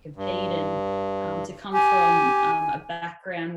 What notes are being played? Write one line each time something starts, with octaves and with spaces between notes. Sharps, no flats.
G2
G4 G#5